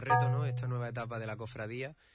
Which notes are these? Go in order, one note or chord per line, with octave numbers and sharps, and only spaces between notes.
B2 F#5 A#5 G#6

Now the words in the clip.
reto, ¿no? Esta nueva etapa de la cofradía,